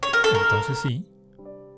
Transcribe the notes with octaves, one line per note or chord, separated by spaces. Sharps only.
C#5
A#4
A4
A#4